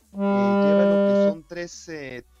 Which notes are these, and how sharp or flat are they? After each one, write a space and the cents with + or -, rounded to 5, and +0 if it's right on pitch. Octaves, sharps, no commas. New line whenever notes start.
G3 +30